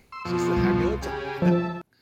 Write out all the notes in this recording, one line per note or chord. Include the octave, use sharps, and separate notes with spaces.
C6 E6
F2 B2 F3
C2
C#3 G4 G#4
F3 E5 A5